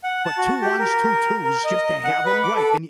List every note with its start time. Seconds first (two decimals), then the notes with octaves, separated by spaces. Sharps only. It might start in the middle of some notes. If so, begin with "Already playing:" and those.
0.04 F#5
0.25 A5
0.38 F#4
0.62 G4
0.79 A#4
1.05 A#4
1.44 A#4
1.64 D#5
2.04 F#5
2.25 B4
2.43 D6
2.56 A4